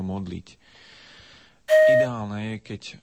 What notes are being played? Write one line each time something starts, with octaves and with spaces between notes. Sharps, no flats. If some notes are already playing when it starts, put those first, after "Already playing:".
D#5